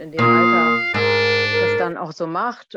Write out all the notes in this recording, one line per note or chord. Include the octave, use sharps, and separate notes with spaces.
A#2 F5 D#6
G#2 D4 A#4
A#4